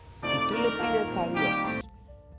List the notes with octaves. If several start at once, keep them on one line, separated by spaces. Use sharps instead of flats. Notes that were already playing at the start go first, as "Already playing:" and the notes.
C3 F3 A3 D#4 D5
D#3 A3 D4 A#4
D#3 A#3 F4 A4
A#2 G3 C4
D#3 G3 A#3 G4
A2 A3 C4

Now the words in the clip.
si tú le pides a Dios,